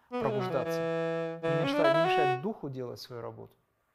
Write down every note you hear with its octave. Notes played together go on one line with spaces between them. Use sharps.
B3
A3
G#3
F#3
E3
E3
E3
C#4
D4
E4
E4
F#4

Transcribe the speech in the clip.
пробуждаться, не мешать, не мешать духу делать свою работу,